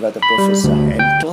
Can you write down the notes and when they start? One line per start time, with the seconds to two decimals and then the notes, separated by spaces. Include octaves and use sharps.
0.23 B5
0.38 G3
0.64 D2
0.99 G5